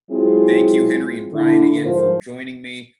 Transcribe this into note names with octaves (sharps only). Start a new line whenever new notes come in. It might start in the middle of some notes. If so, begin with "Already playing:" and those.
F#3 G#3 C4 E4 F4 G#4
D3 E4
G#2 F3 F4 A#4 C5